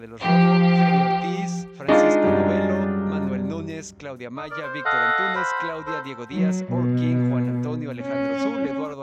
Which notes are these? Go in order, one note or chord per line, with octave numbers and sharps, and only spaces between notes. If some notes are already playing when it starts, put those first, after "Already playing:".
F3 G4
G#3 D4 D#4 F4
F#2 F#3 G3
D#4
A#4 D5
C5
A4 D#5 F5 F#5
C5 B5
A4 C5
F#3
B2
C#4